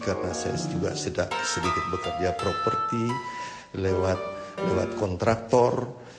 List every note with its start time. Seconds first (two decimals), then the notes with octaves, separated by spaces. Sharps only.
0.01 D5 C#6 D6
0.14 D#4 F#4 G#4 A#4 C5 C#5
0.31 A#3 F#4 D#5 F5 G#5
0.54 D3 D#3 F3 E4
0.90 D3 F#4
1.31 A#3 A4 A#4 C5
1.63 E5 D6 D#6
2.04 F5
2.39 A4
3.09 B5
3.87 G3
4.15 D5
4.58 G3
4.72 A#2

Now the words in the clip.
karena saya juga sedikit bekerja properti, lewat lewat kontraktor.